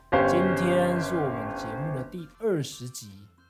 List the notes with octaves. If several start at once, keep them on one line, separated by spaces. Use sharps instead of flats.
G1 C#4 G4 C5 F5